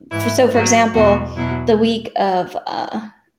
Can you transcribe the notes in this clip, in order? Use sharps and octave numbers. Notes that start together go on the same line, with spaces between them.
G#2 E3 E4
G#2 F#3 F#4
E2 B2 F#3 F#4
E2 B2 F#3 E4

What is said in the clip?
so for example, the week of uh,